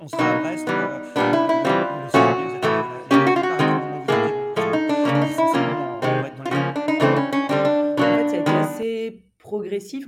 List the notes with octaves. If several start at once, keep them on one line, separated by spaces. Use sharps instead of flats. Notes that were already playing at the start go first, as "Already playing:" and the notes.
E4
B2 F#3 A#3 D#4
E3 G3 B3
A#2 G3 B3 D4
E4
E4
E3 G3 C4 F4
A#2 F3 A3 C#4 F#4
A2 E3 A3
C#3 F3 A#3 C#4 G4
F#4
F4
F#4
D#3 G#3 C4
A2 F3 A#3 G#4
A2 F3 G#3 A4
D#4
D4
C#3 F#3 A#3 C#4
D4
D#4
E4
C3 F3 A#3 C#4 F4
C3 D#3 G#3 C4
F4
C#3 F3 A#3 C#4 F#4
D4
D#4
C#3 E3 A3 C4 D4
C#4
C#4
D3 G3 C4 D4
D4
B2 F#3 A#3 D4
D#3 G#3 B3